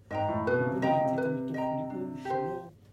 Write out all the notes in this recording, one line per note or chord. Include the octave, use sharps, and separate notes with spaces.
G#2 D#5 G5 A#5
A2
B2 B4
C#3
C3
C#3 D#5 G5 A#5
C3
B4
D#5 G5 A#5
D4
G4
C5